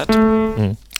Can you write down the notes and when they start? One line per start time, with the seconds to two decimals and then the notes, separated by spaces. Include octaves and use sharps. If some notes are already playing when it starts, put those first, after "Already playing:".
0.09 A3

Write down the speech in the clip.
hat. Mhm.